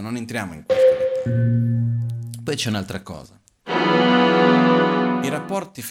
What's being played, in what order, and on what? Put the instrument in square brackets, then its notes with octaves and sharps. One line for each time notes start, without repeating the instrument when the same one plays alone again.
[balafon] C5
[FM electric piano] A#2
[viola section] E3 F#3 B3 D4 F4 G#4